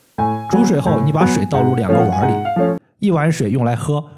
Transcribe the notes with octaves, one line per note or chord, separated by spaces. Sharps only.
A2 G#5
F#3 B3
A2
F#3 B3
G#2 F#5
F3 A3 C#4 F5
F#5
G#5
G#2 F#5
F5
F3 A3 C#4